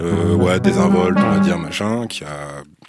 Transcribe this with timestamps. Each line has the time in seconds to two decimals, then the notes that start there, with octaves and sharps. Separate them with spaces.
0.11 G2
0.38 B2
0.64 G3
0.90 G3
1.16 G3 C#4